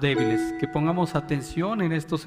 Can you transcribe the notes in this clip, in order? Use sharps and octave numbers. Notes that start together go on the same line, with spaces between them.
E4 A4 F#5 F#6 B6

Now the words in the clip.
débiles, que pongamos atención en estos